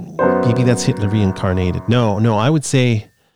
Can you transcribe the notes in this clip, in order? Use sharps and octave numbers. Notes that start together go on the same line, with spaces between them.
F#2 B3 C5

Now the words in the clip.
maybe that's Hitler reincarnated. No, no, I would say